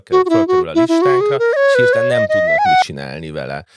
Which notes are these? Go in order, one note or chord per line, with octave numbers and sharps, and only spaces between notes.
F#4
F#4
E4
F#4
E4
E4
F#4
G#4
A#4
D#5
C#5
B4
C#5
D#5
D#5
E5
G#5
F#5